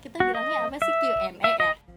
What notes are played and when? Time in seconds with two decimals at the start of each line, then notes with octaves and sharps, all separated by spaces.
0.20 F#4
0.35 D#5
0.82 E5
1.44 E5
1.60 D#5